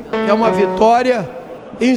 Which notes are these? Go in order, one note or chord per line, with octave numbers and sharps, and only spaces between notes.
A3
F#3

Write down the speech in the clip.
que é uma vitória em